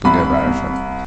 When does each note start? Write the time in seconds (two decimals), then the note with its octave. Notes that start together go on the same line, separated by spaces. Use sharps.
0.05 C2 B5
0.46 C2